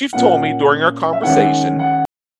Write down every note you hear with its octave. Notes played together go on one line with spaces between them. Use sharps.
A#2 A#3 C#4 F#5
E5
D#3 G#3 C#4 F#5
F#5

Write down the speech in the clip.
you've told me during our conversation,